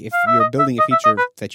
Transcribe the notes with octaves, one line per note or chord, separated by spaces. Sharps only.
F5
E5
D#5
E5
D#5
E5
D#5
B4